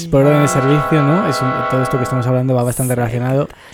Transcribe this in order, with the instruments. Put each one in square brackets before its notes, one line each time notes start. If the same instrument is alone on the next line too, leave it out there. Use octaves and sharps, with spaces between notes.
[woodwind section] G#3 C4 C#4 B4 E5